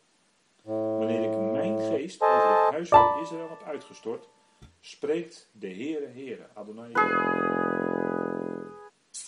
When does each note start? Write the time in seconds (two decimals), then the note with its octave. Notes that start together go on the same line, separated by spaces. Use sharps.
0.66 A2
2.22 A4 C5 D#5 G#5 A5
2.92 D5 A5 B5
6.95 F1 G#4 B4